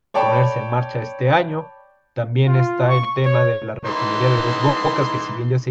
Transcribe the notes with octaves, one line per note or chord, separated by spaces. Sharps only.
C#5 D5 G5 A5 B5 C#6
F4
C#6
C#5
E3 D#4 C6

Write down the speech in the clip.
ponerse en marcha este año. También está el tema de la refinería de Dos Bocas, que si bien ya se